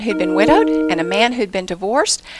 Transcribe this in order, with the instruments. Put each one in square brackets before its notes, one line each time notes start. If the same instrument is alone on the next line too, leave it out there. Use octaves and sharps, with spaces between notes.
[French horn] D#4 [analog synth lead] A#4